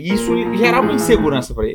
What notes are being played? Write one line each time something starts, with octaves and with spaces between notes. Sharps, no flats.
A#2 A#4
F3
A#2
F3
A2 G#4
E3
A2